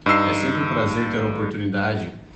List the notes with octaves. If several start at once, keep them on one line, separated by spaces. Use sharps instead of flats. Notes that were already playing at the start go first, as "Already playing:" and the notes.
G2 D#4 E6 C7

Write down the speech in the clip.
É sempre um prazer ter a oportunidade